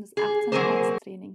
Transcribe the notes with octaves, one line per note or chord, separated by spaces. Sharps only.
G#4
F#3 A#3 C4 G#4 A#4 C5